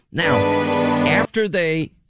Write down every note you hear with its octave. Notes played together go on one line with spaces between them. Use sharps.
G2 D#3 G#3 B3 D4 B4